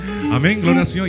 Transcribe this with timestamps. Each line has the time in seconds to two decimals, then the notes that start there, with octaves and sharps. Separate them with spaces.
0.21 D4
0.65 C4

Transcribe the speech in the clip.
Amén, gloria al Señor.